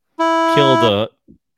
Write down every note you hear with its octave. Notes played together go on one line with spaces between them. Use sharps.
E4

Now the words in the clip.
killed a